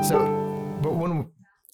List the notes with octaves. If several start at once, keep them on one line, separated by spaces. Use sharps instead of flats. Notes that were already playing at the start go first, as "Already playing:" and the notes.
Already playing: G2 D3 G3 E4 G5
A4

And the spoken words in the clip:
So, but when,